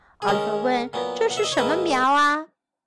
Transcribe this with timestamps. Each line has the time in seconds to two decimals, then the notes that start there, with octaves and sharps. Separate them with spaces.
0.22 G#4
0.27 D#3 G#3 C#4 A#4
0.93 A#2 F#3 B3
1.30 F#5
1.37 E5
1.44 D#5
1.52 C#5
1.58 G#2 D#3 A#3 E4 B4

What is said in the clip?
Oliver 问：“这是什么苗啊？”